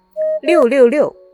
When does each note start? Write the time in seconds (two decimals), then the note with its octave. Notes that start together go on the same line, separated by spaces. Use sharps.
0.17 D#5
0.46 D#5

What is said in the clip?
六六六